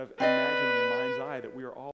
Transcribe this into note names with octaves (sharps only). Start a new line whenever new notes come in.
C4 B4 D5 D#5